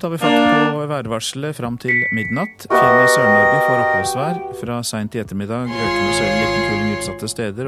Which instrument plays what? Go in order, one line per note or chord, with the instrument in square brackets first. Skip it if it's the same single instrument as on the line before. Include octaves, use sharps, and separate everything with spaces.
[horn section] A#3 D4
[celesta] B6 C#7
[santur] B3 F#4 G4 [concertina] A#4 D#5 [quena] E5 [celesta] C#6
[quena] G5
[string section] G#1 F4 G#4 C#5 C6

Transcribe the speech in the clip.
tar vi fatt på værvarselet fram til midnatt. Fjellet i Sør-Norge får oppholdsvær. Fra seint i ettermiddag økende sørlig liten kuling utsatte steder,